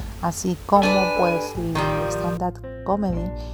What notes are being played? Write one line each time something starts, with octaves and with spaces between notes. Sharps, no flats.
D4 B4 G#5
D#3 F3 G3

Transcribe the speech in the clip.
así como pues el stand-up comedy,